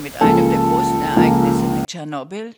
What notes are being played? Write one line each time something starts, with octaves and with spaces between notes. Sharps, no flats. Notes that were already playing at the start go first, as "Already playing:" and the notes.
C#2 C#3 F3 A#3 A4
C#2 C#3 F3 A#3